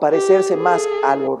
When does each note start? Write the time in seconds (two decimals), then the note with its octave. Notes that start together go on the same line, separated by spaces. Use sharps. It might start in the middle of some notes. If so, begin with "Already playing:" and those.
0.12 G4
0.52 G#4 A4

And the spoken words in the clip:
parecerse más a los